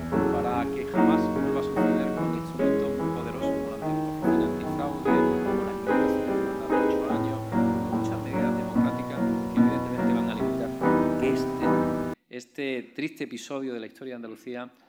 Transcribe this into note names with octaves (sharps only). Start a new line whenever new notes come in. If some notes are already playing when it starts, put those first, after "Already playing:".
Already playing: E2
C#3 F#3 A3
C#3
F#3 A#3 D#4 F#4
C#3
F#3 A#3 D#4 F#4
E3
G#3 C#4
E3
G#3 C#4
D#3
F#3 B3 E4 G#4
D#3
F#3 B3 E4 G#4
G3
C4 D#4 G#4 B4
G3
C4 D#4 G#4 B4
A2
F#3 A#3 D4
A2
F#3 A#3 D4
B2
F#3 A#3
B2
F#3 A#3
C3
E3 G3 B3 D#4
C3
E3 G3 B3 D#4